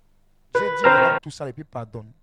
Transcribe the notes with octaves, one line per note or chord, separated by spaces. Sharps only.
B4
C4 B4 C5 A#5 F6
D#3 F3 A3